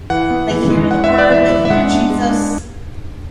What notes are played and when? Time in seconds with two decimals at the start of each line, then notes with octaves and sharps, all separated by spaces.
0.10 E3 F#5
0.30 B3
0.51 E3
0.70 G#3
0.90 E3 F#5
1.04 E5
1.10 B3
1.18 D5
1.30 E3 E5
1.49 B3
1.65 E5
1.70 G#3 F#5
1.90 D4
2.10 G#3
2.30 D4